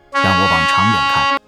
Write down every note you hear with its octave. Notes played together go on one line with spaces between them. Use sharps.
C#4